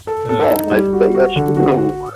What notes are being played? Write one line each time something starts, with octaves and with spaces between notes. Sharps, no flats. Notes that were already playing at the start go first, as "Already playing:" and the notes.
A4
A4
D#4
G3
F#4
F#4
D3
F#4
F#4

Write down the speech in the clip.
Bom, mas isso aí eu acho que não,